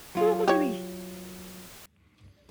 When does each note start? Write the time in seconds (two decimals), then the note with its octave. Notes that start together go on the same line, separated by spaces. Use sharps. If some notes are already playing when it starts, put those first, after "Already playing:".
0.15 F#3 F4
0.48 G4 C#5